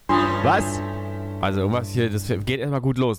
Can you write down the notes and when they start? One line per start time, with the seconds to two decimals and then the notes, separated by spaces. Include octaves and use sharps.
0.09 G2 E3 A3 C#4 D4 F4 C6 D#6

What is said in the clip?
Was? Also irgendwas hier, das geht erstmal gut los.